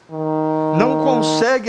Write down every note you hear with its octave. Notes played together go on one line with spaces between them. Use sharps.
D#3